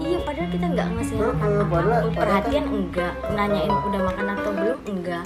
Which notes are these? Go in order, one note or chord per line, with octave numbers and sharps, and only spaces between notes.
C#5
F3
C#4
D#3
E3
D#5
C#4
C5
E5
D#5
B5
C#5
B4
D4
E4